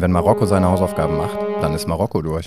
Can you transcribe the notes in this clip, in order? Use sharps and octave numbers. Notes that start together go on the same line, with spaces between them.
G3 G#3